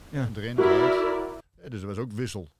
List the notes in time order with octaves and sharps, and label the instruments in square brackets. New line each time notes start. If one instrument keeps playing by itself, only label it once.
[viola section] E4 A#4 D5 [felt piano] F#4